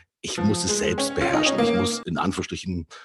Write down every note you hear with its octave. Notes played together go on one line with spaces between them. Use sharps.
F3
G#3
C#4
F4
D#4
C#4
A#3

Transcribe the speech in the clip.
ich muss es selbst beherrschen. Ich muss in Anführungsstrichen